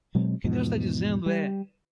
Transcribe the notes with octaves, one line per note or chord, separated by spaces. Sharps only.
B2 F#3 G#3 C4
E2 G#2 B2 F3
G3